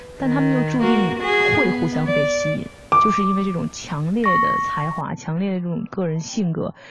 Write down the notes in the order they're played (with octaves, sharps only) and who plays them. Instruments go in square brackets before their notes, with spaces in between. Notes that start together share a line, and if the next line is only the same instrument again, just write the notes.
[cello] D#3
A#3 F#4
F#4 G#4
B3
D5
[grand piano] D6
[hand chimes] C#6 A#6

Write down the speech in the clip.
但他们又注定会互相被吸引。就是因为这种强烈的才华、强烈的这种个人性格，